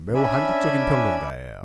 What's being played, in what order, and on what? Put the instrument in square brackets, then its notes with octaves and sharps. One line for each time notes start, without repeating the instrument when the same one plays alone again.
[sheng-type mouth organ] C#4 D4 D5 E5 G#5 B5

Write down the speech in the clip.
매우 한국적인 평론가예요.